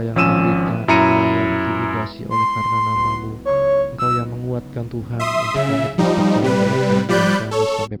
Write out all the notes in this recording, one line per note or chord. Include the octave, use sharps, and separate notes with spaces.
G#1 F3 C#4 E6 D#7 E7
F#2 E4 A#5 C#7 D#7
C6
C#5
E6
E5 C6 D#6
C#3 E5
F3 G3 D#4
C3 G3 B4
F3 G3 D5 B5 F#6 G6
A4 C#5